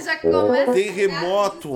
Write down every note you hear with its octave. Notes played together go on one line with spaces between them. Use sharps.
E2
F#2
G#2
B3
C#4
B3